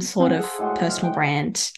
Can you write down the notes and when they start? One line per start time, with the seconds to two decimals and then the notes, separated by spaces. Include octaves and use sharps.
0.19 C4 G#4 F5 F#5
0.39 G#4 A4 C5
0.59 A2 G#3 F#4
0.87 F6
1.04 G5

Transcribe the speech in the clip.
sort of personal brand